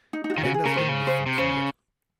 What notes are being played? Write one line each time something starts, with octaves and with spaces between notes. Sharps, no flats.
D#4
D#4
F#4
D#3 F4
C#3 F#4
G#4
C#3 A#4
D#3 C5
C#3
C5
C3
C#3 C5